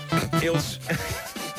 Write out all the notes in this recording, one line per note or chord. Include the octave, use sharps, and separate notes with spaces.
E3
E3
D3